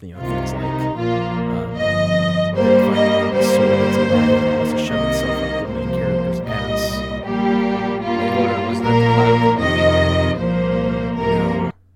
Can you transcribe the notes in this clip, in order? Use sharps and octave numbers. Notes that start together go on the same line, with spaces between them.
C2 C3 D#3 F4
D#4
A#1 A#2 F3 A#3 F4
G1 F2 F3 D#5
G2 G3 A#3 C5
D#5
G1 G2 G3 A#3 C5
D#2 D#3 A#3
C2 C3 D#3 A#3 D#5
C2 C3 F3 A#3 C5
C2 A#2 G3 D#5
A#1 A#2 G3 A#3 G4
G2 G3 A#3 F4
A#1 A#2 A#3 A#4
F2 C3 D#3 D#5
C2 A#2 F3 A#3 C5
C2 C3 F3 A#3 A#4